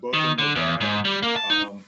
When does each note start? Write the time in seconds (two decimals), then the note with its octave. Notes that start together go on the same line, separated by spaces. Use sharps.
0.13 D#3
0.38 D3
0.55 E2
0.81 G#2
1.05 G3
1.23 A#3
1.36 A5
1.50 D#4